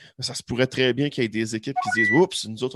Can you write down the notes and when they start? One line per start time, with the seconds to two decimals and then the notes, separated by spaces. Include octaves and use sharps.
1.76 F#5
1.81 C#6
1.86 F#5
1.91 F#6
1.96 B6